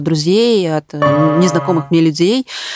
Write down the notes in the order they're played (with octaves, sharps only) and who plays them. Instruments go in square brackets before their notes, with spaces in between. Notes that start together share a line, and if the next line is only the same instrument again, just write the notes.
[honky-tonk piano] C#3 C#6 [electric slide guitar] D5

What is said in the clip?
друзей, от э, незнакомых мне людей.